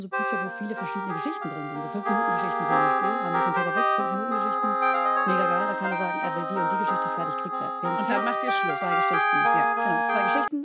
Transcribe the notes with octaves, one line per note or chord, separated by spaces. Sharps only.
G4 C5
A#3
G4 A#4
G4 G#4
G4 F5
A#3
A#3 G#4
G4
C4
C4
G4 A#4
C5
G4
D#5
C4
G#4
C4
G5
G#4 F5
D#5
C#5
C4 C5
D#4
F5
D#4 G5
C4 D#5
D#4 A#4
C4 G#4
C4
C4
C4 A#4
G4 D#5
G4 G5
F5
G4
F5
G#4 G5
A#3 G#5
A#3 G#5
G#4 G5